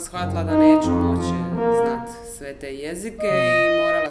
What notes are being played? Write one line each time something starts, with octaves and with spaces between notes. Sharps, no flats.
F#1
D#4
F2
F3
A#3
D#5